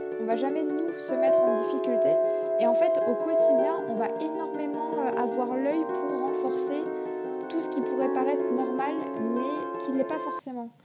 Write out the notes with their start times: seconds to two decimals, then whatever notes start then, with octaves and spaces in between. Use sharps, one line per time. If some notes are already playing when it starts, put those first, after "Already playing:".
Already playing: D4 F#4 A4
0.12 D5
0.31 D4
0.49 A4
0.69 F#4
0.88 D5
1.08 E4
1.27 C5
1.47 G#4
1.66 E4
1.85 E4
2.04 C5
2.24 G#4
2.42 E4
2.62 E4
2.81 C5
3.01 G#4
3.20 E4
3.40 A#3
3.58 G4
3.78 D4
3.97 A#3
4.16 A#3
4.35 G4
4.54 D4
4.74 A#3
4.93 A#3
5.12 G4
5.31 D4
5.51 A#3
5.70 C4
5.89 F#4
6.09 D#4
6.27 A4
6.47 C4
6.67 F#4
6.86 D#4
7.06 A4
7.24 C4
7.43 F#4
7.63 D#4
7.83 A4
8.01 C#4
8.21 A4
8.39 F4
8.59 C5
8.79 C#4
8.98 A4
9.16 F4
9.36 C5
9.56 C#4
9.74 A4
9.94 F4
10.13 C5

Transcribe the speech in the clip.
on va jamais nous se mettre en difficulté. Et en fait, au quotidien, on va énormément euh, avoir l'œil pour renforcer tout ce qui pourrait paraître normal, mais qui ne l'est pas forcément.